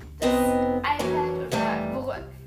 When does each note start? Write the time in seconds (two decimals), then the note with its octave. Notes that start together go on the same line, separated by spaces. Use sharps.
0.22 C3 B3 C4 D#4 D#5
0.99 E3 F#3 A#3 C#4
1.52 D#3 E3 G3 A3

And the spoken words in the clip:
das iPad oder worüber,